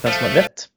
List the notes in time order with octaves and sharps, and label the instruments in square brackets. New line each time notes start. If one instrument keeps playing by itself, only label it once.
[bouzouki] F3 [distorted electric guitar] A3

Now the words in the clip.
vem som hade rätt